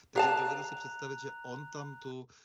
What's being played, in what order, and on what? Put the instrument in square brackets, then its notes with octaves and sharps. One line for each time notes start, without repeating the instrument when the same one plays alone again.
[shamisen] G4 F5 A5 [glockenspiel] A#5 F#6 F7